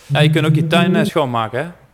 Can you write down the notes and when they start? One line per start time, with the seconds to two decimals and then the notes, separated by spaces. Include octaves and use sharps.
0.09 C#3
0.19 D#3
0.37 C#3
0.47 D#3
0.59 E3
0.72 F#3
0.84 F#3
0.94 G#3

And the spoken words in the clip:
ja, je kunt ook je tuin eh, schoonmaken hè?